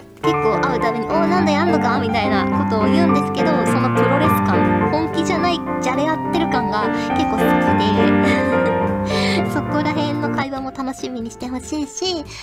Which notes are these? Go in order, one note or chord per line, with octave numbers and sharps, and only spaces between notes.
D3 C6
D6
C6
F3 D4
D3 C6
G3 D4
G2 G5
D3 A#3 D4 F5
G2 F5
G5
G3 C4 C6
C6
G2 C6
G3 C4 C6
D3 D6
F3 A#3
A#2
F3 A#3
G2 D6
F3 A#3 D4
D3 C6
G3 D4
C6
F2 D6
F3 D4 C6
C3 D6
A#5
G3 D4
G5
D3 A#5
A#3 D4
F2 G5
F3 A#3 D4
G2
G3 A#3 D4
F2 D5
C5
F3 C4 A#4
A#4
G2 C5
D3 G3 D5
A#2 F5
F3 D4
A#2
A#3 D4